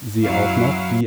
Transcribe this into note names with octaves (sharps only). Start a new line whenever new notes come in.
F#2 F#3 E4 F5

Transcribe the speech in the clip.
sie auch noch, die